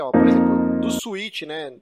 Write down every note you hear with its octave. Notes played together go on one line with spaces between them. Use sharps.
F2 F3 A#3 D#4